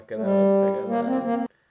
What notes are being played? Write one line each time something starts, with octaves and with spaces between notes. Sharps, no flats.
A3
G3
A#3
C4
A#3